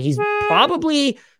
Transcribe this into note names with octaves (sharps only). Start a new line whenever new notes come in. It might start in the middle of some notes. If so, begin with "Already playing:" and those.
G#4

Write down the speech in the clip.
He's probably